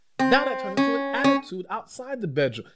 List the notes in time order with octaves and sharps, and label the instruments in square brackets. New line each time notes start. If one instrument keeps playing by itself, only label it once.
[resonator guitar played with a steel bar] C4
C#4
C#4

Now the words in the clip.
Now that turns into an attitude outside the bedroom.